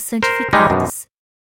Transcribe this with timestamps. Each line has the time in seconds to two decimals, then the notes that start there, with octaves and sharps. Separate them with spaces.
0.23 A#4 C5
0.53 G3 G#3 D#4
0.70 F#2 B2